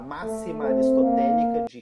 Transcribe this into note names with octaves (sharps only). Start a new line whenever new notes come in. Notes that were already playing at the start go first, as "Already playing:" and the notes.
A3
C4
A#3